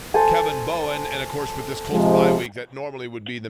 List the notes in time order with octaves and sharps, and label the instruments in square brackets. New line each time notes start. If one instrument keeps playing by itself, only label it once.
[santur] A4 C5 G#5
[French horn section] C3 F3 G#3